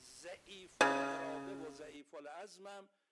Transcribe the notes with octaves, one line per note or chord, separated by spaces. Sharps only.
C#3